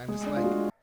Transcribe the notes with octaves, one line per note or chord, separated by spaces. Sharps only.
G#3 G#4
D4
F4
G#3 F#4